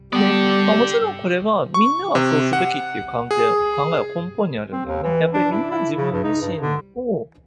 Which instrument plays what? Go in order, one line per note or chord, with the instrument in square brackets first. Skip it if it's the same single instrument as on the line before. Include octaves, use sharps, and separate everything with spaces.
[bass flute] G3 [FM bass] B3 [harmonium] G4 [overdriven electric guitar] A4 D5
[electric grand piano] C#6
C3
F#5
G#4
[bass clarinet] C4
D#2
E3
D4
E4
E4
C#3
G2
D#4
G2
D3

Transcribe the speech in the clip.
で、まあ、もちろんこれはみんながそうすべきっていう観点、考えは根本にあるんだよね。やっぱりみんな自分自身を、